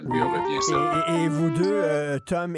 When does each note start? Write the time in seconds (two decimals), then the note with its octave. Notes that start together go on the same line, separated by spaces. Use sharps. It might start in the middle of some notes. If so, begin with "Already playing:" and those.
0.11 G4 A#5
0.22 F4 A5
0.39 A#5
0.45 G4
0.57 C#6
0.69 F4
0.74 D6
0.92 E4 E6
1.07 E4
1.16 D4
1.39 E4
1.63 D4